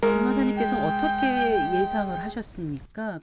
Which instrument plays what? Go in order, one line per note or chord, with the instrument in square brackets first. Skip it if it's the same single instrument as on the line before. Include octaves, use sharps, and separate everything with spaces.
[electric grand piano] G#3 [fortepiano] A#4
[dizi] G5